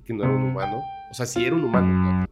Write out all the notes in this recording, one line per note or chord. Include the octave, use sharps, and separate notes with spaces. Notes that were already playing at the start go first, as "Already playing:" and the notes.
C3
G5
F4
F#2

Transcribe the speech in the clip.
que no era un humano. O sea, si era un humano,